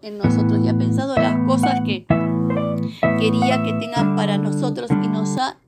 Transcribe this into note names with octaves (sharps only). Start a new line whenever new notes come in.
A2 E3 B3
A2 E3 B3 E5
F#5
A2 E3 B3 E5
C5
D5
A2 E3 B3 E5
F#5
E5
D3 G3 D4
D3 G3 D4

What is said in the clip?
en nosotros y ha pensado las cosas que quería que tengan para nosotros y nos ha,